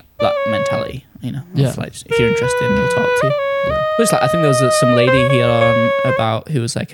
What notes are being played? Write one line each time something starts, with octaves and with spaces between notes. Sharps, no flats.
D5
C#5
A#4
B4
D#5
D5
C#5
D#5
D5
C5
C#5
C#5
C#5
C5
C#5